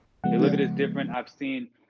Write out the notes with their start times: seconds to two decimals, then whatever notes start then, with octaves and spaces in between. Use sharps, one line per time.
0.24 C#3 F3 G#3 B3 F#5